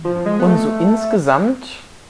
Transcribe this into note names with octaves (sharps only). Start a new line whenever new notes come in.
F3
G#3
B3
A3